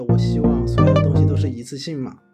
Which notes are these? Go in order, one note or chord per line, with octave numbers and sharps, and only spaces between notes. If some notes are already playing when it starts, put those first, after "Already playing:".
A#1 A#2 F3
A#1 A#2 F3
G1 G2 D#3 D5
C5
D5
G#1 G2 D#3